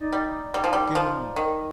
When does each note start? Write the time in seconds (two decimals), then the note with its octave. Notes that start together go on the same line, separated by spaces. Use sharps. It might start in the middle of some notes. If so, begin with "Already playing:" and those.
Already playing: D#4 D5
0.12 G3
0.54 G3
0.64 F3
0.73 G3
0.95 F3
1.36 D#3